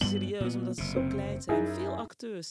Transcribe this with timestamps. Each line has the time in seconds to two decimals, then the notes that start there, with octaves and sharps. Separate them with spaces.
0.01 G2 G3 B3 F#7
0.40 A#2 B3
0.78 F#1 C3
0.96 C4
1.49 F#2 D#4 E4 G#4